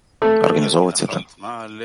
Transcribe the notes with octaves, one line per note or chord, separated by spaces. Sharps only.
A3